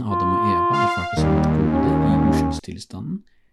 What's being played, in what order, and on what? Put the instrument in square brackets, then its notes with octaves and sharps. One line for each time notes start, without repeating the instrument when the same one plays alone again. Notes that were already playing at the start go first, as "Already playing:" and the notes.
[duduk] F4
[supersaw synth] F5
[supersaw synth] D#2 [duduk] G3
[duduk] C#4